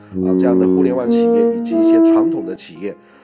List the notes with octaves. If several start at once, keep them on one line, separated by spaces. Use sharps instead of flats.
F#2
A#3
E4